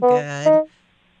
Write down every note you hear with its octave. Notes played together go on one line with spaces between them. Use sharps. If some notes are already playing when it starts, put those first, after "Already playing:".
B3
D#4